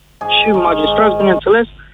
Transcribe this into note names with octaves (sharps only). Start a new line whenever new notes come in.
G#2 G#4
D#3
G#2
D#3